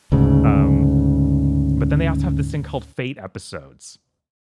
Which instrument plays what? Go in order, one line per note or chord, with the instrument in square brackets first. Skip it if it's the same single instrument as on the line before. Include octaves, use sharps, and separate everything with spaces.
[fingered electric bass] D2 G#2 C#3